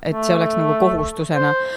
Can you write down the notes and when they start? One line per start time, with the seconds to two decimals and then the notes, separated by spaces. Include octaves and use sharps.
0.06 A3
1.33 C5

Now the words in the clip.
et see oleks nagu kohustusena,